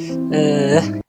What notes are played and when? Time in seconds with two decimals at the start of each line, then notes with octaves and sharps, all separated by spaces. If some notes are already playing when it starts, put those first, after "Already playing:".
Already playing: E3
0.09 C4
0.30 G3
0.51 E4
0.72 G#2